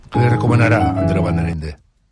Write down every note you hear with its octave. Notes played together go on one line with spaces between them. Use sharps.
G#2 G#5
D#3
G#2
D#3
F#2 F#5
C#3 E3 E5